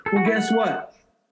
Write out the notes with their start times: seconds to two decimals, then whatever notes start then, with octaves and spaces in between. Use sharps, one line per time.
0.06 A4
0.16 F#4
0.26 E4
0.36 F#5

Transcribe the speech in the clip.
Well, guess what?